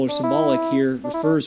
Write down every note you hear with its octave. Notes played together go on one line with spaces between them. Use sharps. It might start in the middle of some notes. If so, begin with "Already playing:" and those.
D4
E4
D4
E4
D4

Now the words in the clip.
or symbolic, here refers